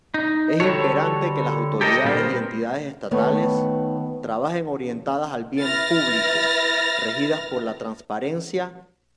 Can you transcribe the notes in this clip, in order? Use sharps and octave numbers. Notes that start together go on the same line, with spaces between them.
D#4
D3 G3 F#4 A4 C#5
G4 A4 A#4 C#5 D#5
A#2 G3 A3 B3 A#4 C5
D#3 A3 B3 B4 C#5
E4 B4 F6 A6 A#6